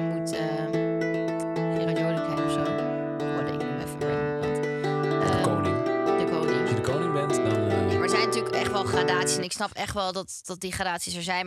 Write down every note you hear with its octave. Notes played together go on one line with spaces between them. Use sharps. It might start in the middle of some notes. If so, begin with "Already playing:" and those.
Already playing: E3 A3
A3
E3 A4
B4
A3
A4
E3 A4
A4
A3 E4
D4
D3 E4
E4
B3
D3
B3
D3 A4
B3 A4
B4
D3 G4
G4
E4
B3
D4
B2 E4
G4
G3 B3 A4
A4
A4
B2 B4
A4
G3 B3 G4
B2 E4
A4
G3 B3 A4
G4
B2 A4
G3 B3 B4
D3 A4